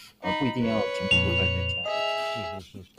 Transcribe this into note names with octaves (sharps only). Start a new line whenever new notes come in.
D#4 B5
B4 C#5
F2 A#2 F7
G#4 D#5 E5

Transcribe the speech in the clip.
呃，不一定要全部都待在家里。嗯嗯嗯。